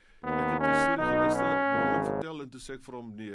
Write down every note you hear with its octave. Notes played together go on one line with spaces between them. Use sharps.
D#2 D#3 B3
C#4
B1 B2 D#4
C#4
G#1 F#2 C#3